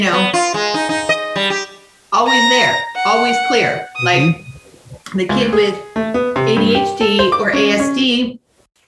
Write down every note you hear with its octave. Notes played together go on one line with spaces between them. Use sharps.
B3
F4
G#3
D#4
D#4
D#5
G3
G4
A#5 A#6
F#5
D#6
C#2
G#4
A3
B3
C3
G2
G4
A4
C5
D6
C#4
C#4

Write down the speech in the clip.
know, always there, always clear. Mm-hmm. Like the kid with ADHD or ASD,